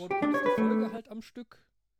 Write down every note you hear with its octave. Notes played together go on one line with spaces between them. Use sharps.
G4
D4
C#5
B4
A3